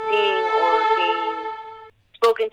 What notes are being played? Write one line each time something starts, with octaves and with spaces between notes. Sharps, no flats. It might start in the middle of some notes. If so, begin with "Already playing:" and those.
Already playing: A4